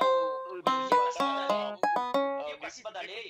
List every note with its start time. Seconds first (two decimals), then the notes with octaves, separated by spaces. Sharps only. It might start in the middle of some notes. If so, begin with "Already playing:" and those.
0.01 C5
0.67 C4
0.92 B4
1.20 C#4
1.50 G#3
1.83 G#5
1.96 B3
2.14 C#4